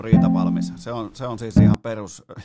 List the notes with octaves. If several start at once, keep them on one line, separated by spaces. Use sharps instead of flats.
F3 A3 C4
A2 F3 G#3 C#4